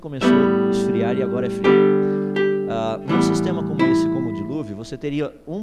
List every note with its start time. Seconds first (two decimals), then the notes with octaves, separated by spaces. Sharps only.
0.21 A2 G3 B3 E5
1.64 D3 G3 B3 G4
2.36 G4
3.08 A2 E3 G3 B3
3.79 E4